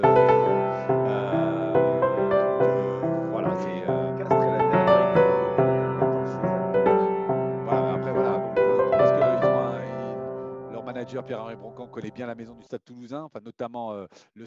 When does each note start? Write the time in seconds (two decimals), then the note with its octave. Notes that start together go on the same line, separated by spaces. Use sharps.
0.03 C3 A4
0.16 B4
0.29 A4
0.46 G3
0.89 C3
1.32 E3
1.75 C3 B4
2.02 C5
2.17 G3
2.31 D5
2.60 C3 B4
3.03 E3
3.46 F#3
3.88 C3
4.31 C3 A4
4.59 A4
4.73 F#3
4.87 D5
5.15 F#3 B4
5.58 C3
6.01 C3
6.43 F#3
6.74 B4
6.86 G3 A4
7.29 C3
7.72 C3
8.15 G3
8.56 G3 B4
8.79 C5
8.92 E5
8.99 C3 D5
9.21 E5
9.42 C3 D5